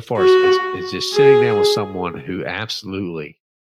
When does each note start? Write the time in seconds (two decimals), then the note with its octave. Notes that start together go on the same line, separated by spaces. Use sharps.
0.17 F#4
1.13 G#4